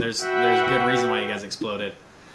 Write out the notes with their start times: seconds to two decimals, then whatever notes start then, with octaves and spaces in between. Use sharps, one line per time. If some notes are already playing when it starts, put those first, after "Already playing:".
0.20 F#4 B4 E5 F#5 G5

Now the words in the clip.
There's there's a good reason why you guys exploded.